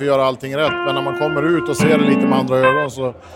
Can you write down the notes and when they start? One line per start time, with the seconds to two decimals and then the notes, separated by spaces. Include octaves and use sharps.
0.67 F4
1.80 G3 A3 B3 C#4 D4
2.64 C5